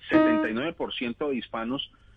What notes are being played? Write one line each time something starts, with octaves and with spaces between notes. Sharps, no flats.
D#4